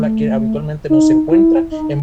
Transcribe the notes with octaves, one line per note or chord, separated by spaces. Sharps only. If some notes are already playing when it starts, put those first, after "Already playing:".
Already playing: A3
D#4
E4
D#4